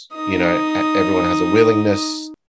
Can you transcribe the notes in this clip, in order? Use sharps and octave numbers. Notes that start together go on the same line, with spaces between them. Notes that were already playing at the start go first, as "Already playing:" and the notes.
D#4 D#6